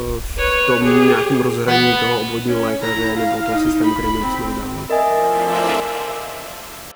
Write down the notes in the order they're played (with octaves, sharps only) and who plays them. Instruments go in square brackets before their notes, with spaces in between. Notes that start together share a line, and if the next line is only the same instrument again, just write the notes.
[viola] B4 C#5
G4 G#4
[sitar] B3
[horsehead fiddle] C#4
E4 A#5
F5
D#4
B5
C4
[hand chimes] A#4 D#5 E5 G#5